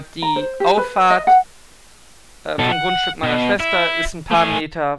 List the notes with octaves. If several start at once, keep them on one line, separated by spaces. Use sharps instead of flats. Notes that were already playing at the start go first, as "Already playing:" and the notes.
A#5
C5
G4
B4
D#5
F#5
B2 A4
F#5
B2
E4
A3 G#5